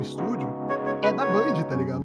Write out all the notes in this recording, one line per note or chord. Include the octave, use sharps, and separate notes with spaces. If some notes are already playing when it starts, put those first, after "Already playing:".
Already playing: C#3 G#3 B3 D#4 F#4
C#3 G#3 B3 D#4 F#4
C#3 G#3 B3 D#4 F#4 C#5
C#5
B4
C#3 G#3 B3 D#4 F#4 C#5
F#2 F#3 C#4 G#4